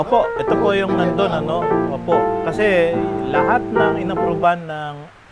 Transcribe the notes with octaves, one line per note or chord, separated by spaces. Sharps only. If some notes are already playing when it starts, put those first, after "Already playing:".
C5
A#4
A4
A#2 F3 E4 G4
A#2 F3 E4 G4
A#2 F3
A4
A#2 F3 E4 G4
A2 G3 F4 A4
A2 G3
A2 G3
A2 G3 A4 C5
A2 E3 G3 G4 A#4
A2 E3 G3 F4 A4